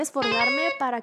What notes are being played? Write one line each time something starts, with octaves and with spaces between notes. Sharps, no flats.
G#4
C5
C#5